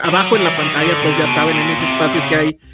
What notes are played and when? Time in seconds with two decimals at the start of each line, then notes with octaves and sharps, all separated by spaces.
0.05 F3
0.12 F#3
0.35 E3
0.58 D#3
0.80 D3
1.02 C3
1.24 B2
1.47 A#2
1.80 C3
2.14 C#3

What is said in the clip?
abajo en la pantalla, pues ya saben, en ese espacio que hay